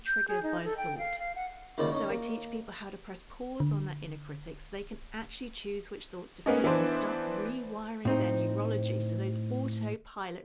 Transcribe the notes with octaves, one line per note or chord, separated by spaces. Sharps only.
G6
G#4
D#4
A4
G5
F5
F5
F#5
C#2 D#3 A#3 C#4 E4 D5
C#4 D#4 C#5
A#3
D3
A#3 B3 C#4 D#4
E3 B3 D4 C5
A2 C4 D#4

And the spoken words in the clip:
triggered by a thought. So I teach people how to press pause on that inner critic so they can actually choose which thoughts to feed and start rewiring their neurology so those autopilot